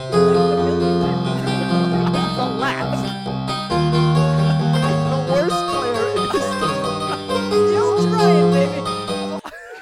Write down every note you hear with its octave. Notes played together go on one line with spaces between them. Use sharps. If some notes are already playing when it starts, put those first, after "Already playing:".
Already playing: C3
F2 G#4
F3
F2
F3
C2
C3
C2 G4
F3
C2
G3 D#4
C2
C3
C2
G3
C2
G3 D#4
D#2 F4
D#3 F4
D#2 C#5
G3
D#2
C5
G#2 C#5
G#2
F3
F3 D#5
C#5
G#2 D#5
G#2 C#5
G3 D#5
C#5
G2
C5
D#3 D#5
C#5
G2 D#5
D#5
G3
G2 C5
A#4
G#2 G#4
G#2
F3
F3 G#4
G#2
C#5
G#2
G3 D#5
G2 D#5